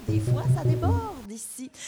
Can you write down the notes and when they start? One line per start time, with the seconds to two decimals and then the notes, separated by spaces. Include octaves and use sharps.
0.08 A2
0.27 B2
0.45 C3
0.65 B2
0.83 F#2